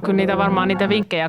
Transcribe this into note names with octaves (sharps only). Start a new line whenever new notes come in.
F3 A3 D#4 E4 A#4 D5
F2 F3 G#3
C#2 F3 F4 F#5 G5
A2 G3 B3
F5 F#5 G#5 A5 C#6 F6
A2 F#3 A3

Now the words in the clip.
kyllä niitä varmaan niitä vinkkejä